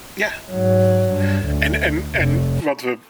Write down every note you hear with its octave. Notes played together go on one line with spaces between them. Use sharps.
G#2 F#3
G2
D2
F1